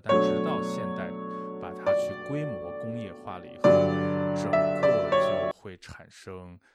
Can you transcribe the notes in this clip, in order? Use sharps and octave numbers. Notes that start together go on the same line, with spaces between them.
B2 F#3 A3 D4 C#5
D5
G2 D3 F#3 D5
E5
D5
C#5